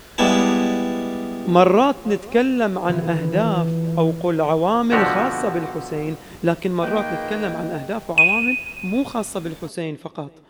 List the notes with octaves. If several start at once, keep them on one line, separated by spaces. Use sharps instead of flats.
G3 G#3 B3 E4 A5
E3 F3
B2 D3 F3 F#4 G4
D#3 G#3 A#3 B4 G5
D#7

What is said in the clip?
مرات نتكلم عن أهداف أو قل عوامل خاصة بالحسين لكن مرات نتكلم عن أهداف وعوامل مو خاصة بالحسين فقط.